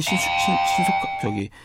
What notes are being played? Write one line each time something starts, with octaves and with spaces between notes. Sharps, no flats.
F5 G5